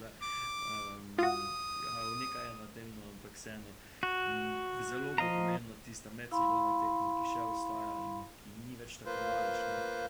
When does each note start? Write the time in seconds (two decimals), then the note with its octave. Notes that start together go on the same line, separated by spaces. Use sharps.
0.21 D6
1.18 F4 F#4 D#6
4.03 F#4
5.18 F3 D#5 F5 A#5
6.31 E4 F5 B5 C6
9.06 A#3 F4 B4 C5